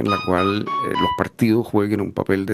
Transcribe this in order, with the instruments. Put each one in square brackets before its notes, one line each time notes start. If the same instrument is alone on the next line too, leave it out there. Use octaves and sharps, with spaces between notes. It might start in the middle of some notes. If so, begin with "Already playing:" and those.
[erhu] D#6
D#6
C#6
B5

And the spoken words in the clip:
en la cual eh, los partidos jueguen un papel